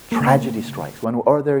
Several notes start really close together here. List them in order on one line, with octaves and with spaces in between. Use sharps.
A#3 A3 C#3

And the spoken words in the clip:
Tragedy strikes, when, or